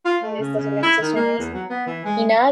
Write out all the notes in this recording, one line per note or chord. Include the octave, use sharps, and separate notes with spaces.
F4
A3
C#3
C#3
E4
D#3
A#3
E2
F#3
B3
E3
G#3